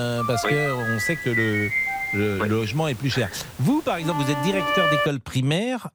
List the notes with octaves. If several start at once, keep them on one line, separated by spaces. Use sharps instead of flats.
D6
F5
B6
D#6
G#6
B6
B6
A#6
C#7
C7
G5
C7
D4
D5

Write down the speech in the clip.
parce Oui. que on sait que le, le logement est plus cher. Vous, par exemple, vous êtes directeur d'école primaire.